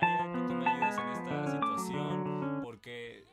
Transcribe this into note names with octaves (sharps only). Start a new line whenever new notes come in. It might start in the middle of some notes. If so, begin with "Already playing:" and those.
F3 A5
F3
B3
F3
B3 A5
G#3 A5
B3 C#6
F3
D3
C#4
A3 D6
F#3
D3
F#3
D3
C#4